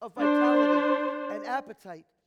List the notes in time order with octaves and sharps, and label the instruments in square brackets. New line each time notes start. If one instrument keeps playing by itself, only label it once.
[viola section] D4 C5